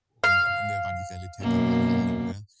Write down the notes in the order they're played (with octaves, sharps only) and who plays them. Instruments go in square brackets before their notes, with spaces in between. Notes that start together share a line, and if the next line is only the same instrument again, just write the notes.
[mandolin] F5
[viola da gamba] F#2 B2 A#3